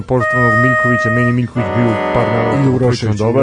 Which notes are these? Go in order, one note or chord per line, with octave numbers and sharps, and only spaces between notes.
D#5
D3 F#3 G#3 B3 D4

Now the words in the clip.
poštovanog Miljkovića, meni Miljković bio u par navrata I Urošević, dobar.